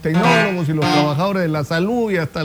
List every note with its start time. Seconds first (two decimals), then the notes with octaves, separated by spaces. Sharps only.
0.14 F3
0.23 C3 E3
0.82 D3 F3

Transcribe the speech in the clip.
tecnólogos y los trabajadores de la salud y hasta